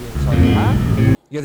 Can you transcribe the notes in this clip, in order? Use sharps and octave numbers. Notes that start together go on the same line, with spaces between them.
C#2
A#1 F2 A#2
G#2
B1
A1
A2 C3